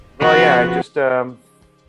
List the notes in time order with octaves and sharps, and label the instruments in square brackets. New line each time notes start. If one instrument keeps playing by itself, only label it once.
[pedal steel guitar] C#3 F3 B3 [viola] F#4